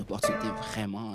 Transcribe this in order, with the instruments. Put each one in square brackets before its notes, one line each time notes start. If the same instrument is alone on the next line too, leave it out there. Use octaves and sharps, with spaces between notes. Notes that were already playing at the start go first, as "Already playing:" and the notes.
[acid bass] A3 [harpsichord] D5